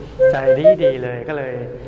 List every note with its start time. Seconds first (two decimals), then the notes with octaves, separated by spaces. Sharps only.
0.19 C5
0.46 C5
0.64 D#5
0.82 C5